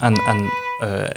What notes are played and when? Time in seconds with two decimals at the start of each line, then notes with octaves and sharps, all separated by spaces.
0.13 B4
0.44 B4